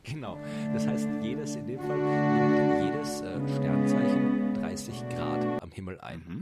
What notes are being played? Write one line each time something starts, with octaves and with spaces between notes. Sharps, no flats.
D3 A3 D4
D3 A3 D4 F#4
C#3 G#3 B3
B2 A3 D4 F#4